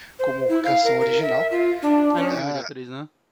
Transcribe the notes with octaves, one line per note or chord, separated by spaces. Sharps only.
C5
E4
F5
A#4
A#4
E5
F4
D4
C#4